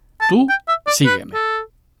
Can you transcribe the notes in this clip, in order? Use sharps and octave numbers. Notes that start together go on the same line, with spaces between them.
A5
G5
E5
D5
B4
A4